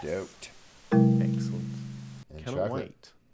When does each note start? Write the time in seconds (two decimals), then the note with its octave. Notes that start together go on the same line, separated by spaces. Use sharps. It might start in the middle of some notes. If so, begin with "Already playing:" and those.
0.92 C3 F#3 G#3 E4 A#4